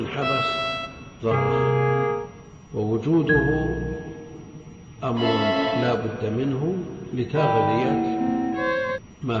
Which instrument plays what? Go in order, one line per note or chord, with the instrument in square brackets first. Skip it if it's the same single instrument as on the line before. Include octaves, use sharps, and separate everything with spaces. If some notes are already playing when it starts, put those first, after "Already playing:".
[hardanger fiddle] E5
[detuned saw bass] C3 [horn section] A#3 G#4
[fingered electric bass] B1 F3 [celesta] G#6
[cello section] C#4 C5 [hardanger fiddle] A4 B5 [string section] E5 F5
[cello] D#3 G4 [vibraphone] D5 G5 B5
[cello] A#3 [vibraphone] E4 F#5
[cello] A#3 C4
C5 C#5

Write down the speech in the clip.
انحبس ضرها ووجوده أمر لا بد منه لتغذية ما